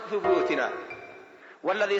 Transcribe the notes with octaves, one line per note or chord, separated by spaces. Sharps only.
F4 F#4 A4 B4 D#5 F5
D7